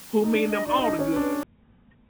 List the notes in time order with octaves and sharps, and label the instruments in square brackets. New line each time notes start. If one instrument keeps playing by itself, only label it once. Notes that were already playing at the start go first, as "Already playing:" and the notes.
[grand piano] D#4
[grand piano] D4 [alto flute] D5
[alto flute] D#5
[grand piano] D#4 [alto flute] D5
[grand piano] D#4 [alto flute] D#5
[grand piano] D4
[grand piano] C#4 [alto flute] C#5
[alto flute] B4
[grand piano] D4
[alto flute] B4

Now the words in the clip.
who mean them all the good.